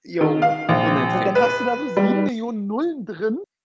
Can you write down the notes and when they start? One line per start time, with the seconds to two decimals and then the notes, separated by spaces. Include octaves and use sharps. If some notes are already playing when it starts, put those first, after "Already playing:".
0.21 D#3
0.42 F5
0.69 A#1
1.35 B4
1.97 G3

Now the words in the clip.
Yo, unerträglich. Und dann hast du da so sieben Millionen Nullen drin